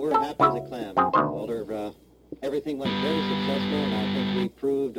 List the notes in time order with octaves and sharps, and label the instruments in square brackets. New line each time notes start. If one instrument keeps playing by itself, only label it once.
[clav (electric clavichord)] C#4 A4
C#2 C#3 E4 F#4 E5
F#2 C4 G#4
D2 B2 D#3 C5
[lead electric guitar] G3 B3